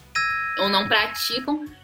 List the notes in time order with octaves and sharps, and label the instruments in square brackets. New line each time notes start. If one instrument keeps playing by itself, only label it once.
[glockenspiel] E6 G#6 A#6 D#7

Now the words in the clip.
ou não praticam,